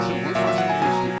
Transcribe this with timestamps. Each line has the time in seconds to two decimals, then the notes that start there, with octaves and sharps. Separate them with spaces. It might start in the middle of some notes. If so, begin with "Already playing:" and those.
Already playing: A#2 F#3
0.35 A#2 F#3 E5
0.47 E5
0.58 F#5
0.70 G#5
0.81 B2 G#5
0.86 F#3
0.93 A#5